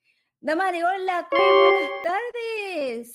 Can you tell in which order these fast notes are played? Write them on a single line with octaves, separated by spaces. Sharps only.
C#5 C6 G4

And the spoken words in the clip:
Damari, hola, buenas tardes.